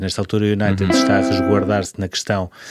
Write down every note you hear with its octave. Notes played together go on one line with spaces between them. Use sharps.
C4 E4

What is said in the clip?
Nesta altura o United uhum. está a resguardar-se na questão